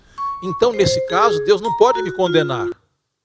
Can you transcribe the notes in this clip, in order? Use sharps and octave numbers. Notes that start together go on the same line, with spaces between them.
C#6
C5
G#4
A#5
F#4
F4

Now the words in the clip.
Então, nesse caso, Deus não pode me condenar.